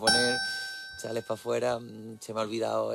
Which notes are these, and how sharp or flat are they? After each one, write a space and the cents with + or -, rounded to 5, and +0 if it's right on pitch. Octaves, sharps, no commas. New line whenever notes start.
G5 -20